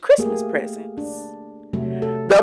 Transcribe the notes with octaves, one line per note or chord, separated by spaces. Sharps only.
A3 A#3 G4 G#4
D4
C3 F#3 A3
A4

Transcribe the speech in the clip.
Christmas presents. The